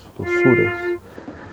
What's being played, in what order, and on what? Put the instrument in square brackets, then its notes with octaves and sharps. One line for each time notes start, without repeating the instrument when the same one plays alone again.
[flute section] F4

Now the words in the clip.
los suras